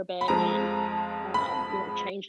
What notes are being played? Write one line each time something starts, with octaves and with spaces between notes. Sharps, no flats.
B5
F2 F3 G#3 A#5
B5